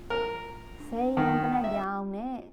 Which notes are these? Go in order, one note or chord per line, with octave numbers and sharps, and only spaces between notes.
A#4
D#3
E5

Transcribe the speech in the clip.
ဆဲရင်တနက်ပြောင်းနဲ့